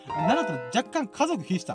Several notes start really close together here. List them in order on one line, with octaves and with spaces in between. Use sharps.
A#5 F5 A5 E5 B4